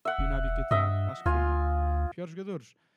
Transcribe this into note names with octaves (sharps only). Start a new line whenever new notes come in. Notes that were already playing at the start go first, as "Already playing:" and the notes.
E5 F#5
E1
G2 D#5 E5
D2 F4 G#5